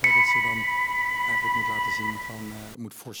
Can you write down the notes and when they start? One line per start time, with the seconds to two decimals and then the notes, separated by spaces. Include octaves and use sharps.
0.04 B5 C#7